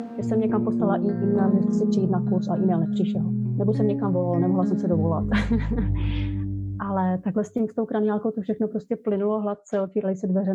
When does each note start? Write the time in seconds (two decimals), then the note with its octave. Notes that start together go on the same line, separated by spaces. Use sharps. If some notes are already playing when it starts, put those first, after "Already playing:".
Already playing: A#3
0.21 A#2
0.49 A#2
0.80 F3
1.09 A#3
1.38 G#3
1.67 F3
1.97 C3
2.27 G#3
2.56 G#3
2.86 G#3
3.15 B2
3.45 B2
3.75 C#4
4.04 B2
4.34 C#4
4.63 G#3
4.92 G2
5.22 G#1
5.51 G#1
5.81 G2
6.10 G2